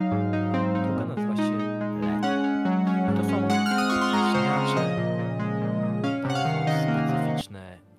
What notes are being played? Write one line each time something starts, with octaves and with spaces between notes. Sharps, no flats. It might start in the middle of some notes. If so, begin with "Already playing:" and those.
Already playing: F#3 D#4 F5
G#2
D#4
C4
D#4
A#2
G#3
D#4
D#4
G#3
G#3
C#4 F#5
C#4
F#3
C#4
G#2
C#4
G#3 F#5
F6
C4
D#6
F4 C#6
C6
G#3 A#5
C#3 C5
C#3
F3 D#5
A#2
A#2
G#3
A#2
A#2
C#4 F5
C3 F#5
F5
D#3
D#3 D#5
A#3
C3